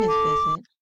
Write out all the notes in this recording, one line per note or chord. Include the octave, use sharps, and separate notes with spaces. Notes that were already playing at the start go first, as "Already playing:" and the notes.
Already playing: A4
D6